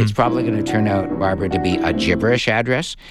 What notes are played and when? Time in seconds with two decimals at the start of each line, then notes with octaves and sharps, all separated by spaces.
0.25 B2 F#3 C4 E4
0.39 D4
0.53 E4
0.67 D4 F#4
0.87 D4 F#4
1.09 E2 C3 F#3 B3
1.51 D4 F#4
1.72 E4
1.92 A2 E3 A3 C4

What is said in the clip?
It's probably going to turn out, Barbara, to be a gibberish address.